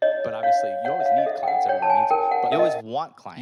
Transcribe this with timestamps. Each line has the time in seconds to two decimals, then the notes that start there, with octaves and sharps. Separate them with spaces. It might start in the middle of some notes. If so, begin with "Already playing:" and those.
0.02 C#5 D#5
0.43 C#5 F5
0.85 C#5 F#5
1.00 E5
1.06 F5
1.18 D#5
1.26 A4 E5
1.43 G5
1.48 F#5
1.69 C#5 G5
1.82 A5
1.90 G#5
2.10 A#4 G5
2.31 F#5
2.52 A#4 E5
2.59 D#5